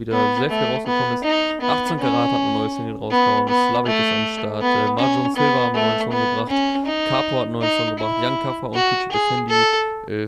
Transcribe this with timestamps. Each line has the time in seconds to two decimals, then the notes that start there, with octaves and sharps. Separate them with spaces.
0.12 B3
0.50 A3
0.87 B3
1.24 D#4
1.61 B3
2.00 C#4
3.11 B3
3.49 B3
3.86 A3
4.61 B3
4.99 C#4
5.36 B3
5.74 A3
6.12 B3
6.49 C#4
6.86 D#4
7.62 D#4
7.99 E4
8.74 F#4
9.12 G#4
9.49 A4